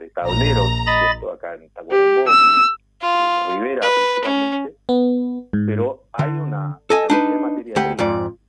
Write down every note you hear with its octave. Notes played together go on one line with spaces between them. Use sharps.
A#1 A#5
D#5 B5 A6
G4
E6
F4
B4
C#4
B3
G#2
D3
A4 D#5 G#5
D4 D#4 B4
D2 G4 F#5
F2 G#2 D5